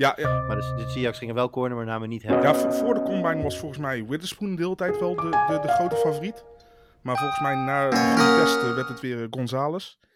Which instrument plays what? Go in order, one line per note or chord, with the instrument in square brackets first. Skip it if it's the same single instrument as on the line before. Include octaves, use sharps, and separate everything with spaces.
[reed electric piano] D2 C3 C5 D#5 D6 A6
B3 C#4 F#4 B4 D#5
[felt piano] G#4
D6
G#5
D5
F5
A#4
[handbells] G5 D#6
[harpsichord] B2 C#5 [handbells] A#3 [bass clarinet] C#4
[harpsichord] G4 A#4 F#5 [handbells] D#6 F6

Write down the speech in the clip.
Ja, ja. Maar de, de Seahawks gingen wel corner, maar namen niet hem. Ja, voor, voor de combine was volgens mij Witherspoon de hele tijd wel de, de, de grote favoriet. Maar volgens mij na de goede testen werd het weer Gonzalez.